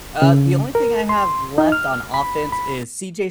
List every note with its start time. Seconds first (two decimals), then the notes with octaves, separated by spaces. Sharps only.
0.22 C#3
0.75 A#4
1.09 C6
1.58 D#4
1.72 F6
2.14 B5
2.52 B5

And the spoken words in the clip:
uh, the only thing I have left on offense is C.J.